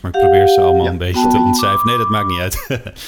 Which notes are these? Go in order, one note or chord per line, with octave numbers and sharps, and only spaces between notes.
G4 F5 F#5
B3 F#4 G5 A5 B5
B5 D6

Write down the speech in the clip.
maar ik probeer ze allemaal ja, een beetje sorry. te ontcijferen. Nee, dat maakt niet uit.